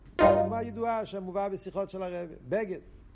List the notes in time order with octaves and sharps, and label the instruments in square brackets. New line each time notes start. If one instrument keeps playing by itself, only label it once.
[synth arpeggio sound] G2 D#4 F4